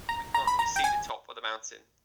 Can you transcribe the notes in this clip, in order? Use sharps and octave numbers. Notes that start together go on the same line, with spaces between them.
A#5
A#5
B5
A#5
G5
G#5